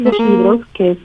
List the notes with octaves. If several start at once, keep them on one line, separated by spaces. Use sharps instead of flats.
A3
G#4
A#3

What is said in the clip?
los libros, que